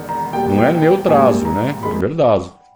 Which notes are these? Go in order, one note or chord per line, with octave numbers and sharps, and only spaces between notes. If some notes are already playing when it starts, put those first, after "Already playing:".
Already playing: E1 E2 D#3 B3
A#5
E2 B2 G3 A#3 G5
G5
G5
A#1 G#2 G3 A#3 G#5
A#5
D#3 G#3 B5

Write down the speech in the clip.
Não é neutraso, né? É verdade.